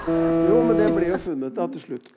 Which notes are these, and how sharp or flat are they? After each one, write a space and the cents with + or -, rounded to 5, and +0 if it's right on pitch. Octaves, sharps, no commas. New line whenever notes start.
E3 +5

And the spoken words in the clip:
Jo, men den ble jo funnet da til slutt.